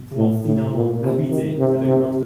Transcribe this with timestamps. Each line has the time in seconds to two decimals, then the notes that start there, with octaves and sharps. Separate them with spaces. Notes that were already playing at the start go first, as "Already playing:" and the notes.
0.17 A2
0.45 A2
0.73 A#2
1.02 C3
1.30 D#3
1.58 C3
1.86 C3